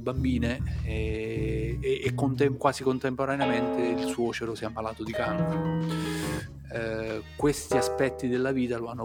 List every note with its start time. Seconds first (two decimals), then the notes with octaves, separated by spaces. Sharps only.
0.17 D#2 B2 D#3 C#4
0.59 A#1 D#2
1.36 B1 D3
2.06 B2
3.42 C4 A4 B4 C#5 D#5 G#5
5.13 D#5
5.25 A#1
5.38 E3
5.51 D#4
5.65 B5
5.90 A4
6.05 G#4
6.22 D2
7.71 G4 A4 B4 D#5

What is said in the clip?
bambine e, e, e contem- quasi contemporaneamente il suocero si è ammalato di cancro. Eh, questi aspetti della vita lo hanno